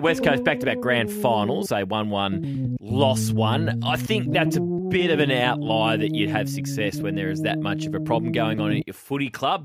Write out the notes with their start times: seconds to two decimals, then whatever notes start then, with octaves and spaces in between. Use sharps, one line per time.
0.08 C4
0.21 A#3
0.30 B3
0.54 B3
0.68 B3
0.83 A#3
0.98 G#3
1.42 G3
2.32 E3
2.44 C#3
2.55 C3
2.65 B2
2.90 G#2
2.99 A2
3.65 A#2
3.89 B2
4.10 B2
4.26 D3
4.32 D#3
4.45 E3
4.55 F3
4.78 F#3
4.99 F#3
5.14 C#3
5.22 D3
5.44 D3
5.67 D#3
6.34 C#3
6.79 D3
6.93 D3
7.01 D#3
8.12 E3
8.35 D#3
8.58 D#3
8.70 C3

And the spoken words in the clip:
West Coast back to back grand finals, they won one, lost one. I think that's a bit of an outlier that you'd have success when there is that much of a problem going on at your footy club.